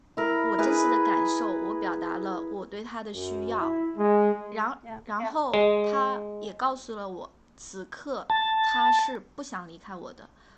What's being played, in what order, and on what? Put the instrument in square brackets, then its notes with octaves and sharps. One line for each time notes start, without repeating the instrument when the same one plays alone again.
[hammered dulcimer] E4 A#4
E4 G#4 B4
[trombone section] F#2
E4
G#3
[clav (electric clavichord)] G#3
[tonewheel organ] A5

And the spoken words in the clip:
我真实的感受，我表达了我对他的需要，然然后他也告诉了我，此刻他是不想离开我的。